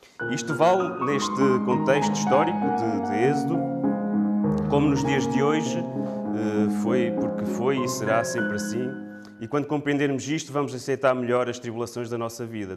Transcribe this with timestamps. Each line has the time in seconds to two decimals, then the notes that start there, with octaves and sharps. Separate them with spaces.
0.20 A#2 F#6
0.50 A#2 F6
0.80 F#3 D#6
1.01 C#6
1.10 G#2
1.22 C6
1.41 G#3 C6
1.71 D#3 A#5
1.95 G#5
2.02 G#2 A#5
2.27 F#5
2.31 G#2 G#5
2.62 A#3 F#5
2.82 F5
2.93 A#3
3.03 F#5
3.23 C#3 F#5
3.53 F3 F5
3.83 G#3
4.14 G#2
4.44 D#2
4.74 C#3
4.96 A#5
5.04 A#3 G#5
5.35 A#3
5.66 C3
5.96 G#3
6.25 G#2
6.57 G#2
6.87 F3
7.17 G#3
7.47 F#3
7.77 C3 C6
8.07 F3 G#6
8.38 G#2 F#6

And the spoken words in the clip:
Isto vale neste contexto histórico de, de Êxodo, como nos dias de hoje, eh, foi porque foi e será sempre assim. E quando compreendermos isto, vamos aceitar melhor as tribulações da nossa vida.